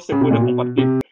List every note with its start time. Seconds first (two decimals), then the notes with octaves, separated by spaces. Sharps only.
0.12 C#3
0.21 C3
0.31 A#2
0.41 B2
0.77 C3